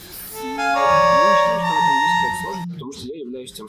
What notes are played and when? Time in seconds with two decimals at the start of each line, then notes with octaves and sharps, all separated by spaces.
0.32 A4
0.58 F5 G#5
0.75 C#5 D5 A#5
1.64 A5 A#5